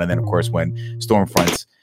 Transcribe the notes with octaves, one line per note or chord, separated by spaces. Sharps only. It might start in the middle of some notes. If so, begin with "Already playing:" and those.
A#2
G#2
A#2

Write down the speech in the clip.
And then, of course, when Stormfront